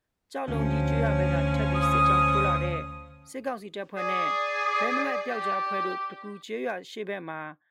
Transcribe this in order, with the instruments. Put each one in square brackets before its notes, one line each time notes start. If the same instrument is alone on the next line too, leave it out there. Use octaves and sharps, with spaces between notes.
[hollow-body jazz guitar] D2 [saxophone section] F3 C#4
[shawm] D#6
[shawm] G#4 [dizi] D5
[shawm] G4